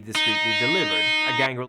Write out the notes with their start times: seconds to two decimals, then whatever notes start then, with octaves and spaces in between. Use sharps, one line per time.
0.15 D#4